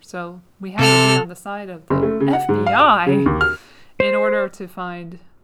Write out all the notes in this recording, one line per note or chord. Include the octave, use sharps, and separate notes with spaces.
C3 A4 F6
F#1
A3
C#3
F#5
G#2
F5
D6
C#3
D#2
F6
C5